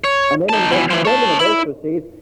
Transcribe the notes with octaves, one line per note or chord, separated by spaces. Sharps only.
C#5
D#4 A5
B2 E3
E3 F3
C#5 A5
E4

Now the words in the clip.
And then in verse 7 it also says,